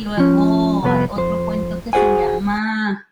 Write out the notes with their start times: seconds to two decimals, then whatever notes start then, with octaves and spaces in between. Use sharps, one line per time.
0.17 F3 C#4
0.83 C2 F2 B3 B4
1.16 F2 C5
1.93 F#4 G#4 A#4 C5 F#5 G#5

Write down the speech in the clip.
luego hay otro cuento que se llama